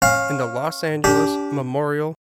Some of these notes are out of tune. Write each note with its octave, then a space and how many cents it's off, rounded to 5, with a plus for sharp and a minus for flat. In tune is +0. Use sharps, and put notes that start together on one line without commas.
C#4 -25 F5 +5
D4 -35 G4 +0